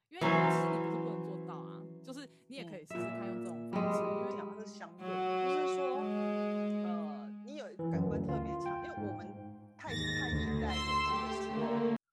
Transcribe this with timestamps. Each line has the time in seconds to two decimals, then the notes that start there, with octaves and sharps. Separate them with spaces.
0.21 E3 F#3 C#4 C5
2.90 A#2 E5
3.73 G3 G#3
5.01 F#3
5.96 G#3
7.79 E3
7.94 F#2
8.08 D2
8.29 F4
8.66 G5
8.97 G#2
9.87 D#2 G#2 A6 A#6
10.31 D2
10.70 C6 E6
11.10 A3 G4
11.50 D3 A3 A#3